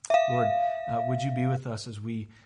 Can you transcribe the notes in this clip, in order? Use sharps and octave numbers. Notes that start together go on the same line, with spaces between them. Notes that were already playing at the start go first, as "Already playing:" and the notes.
E5 F5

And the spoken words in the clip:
Lord, uh, would you be with us as we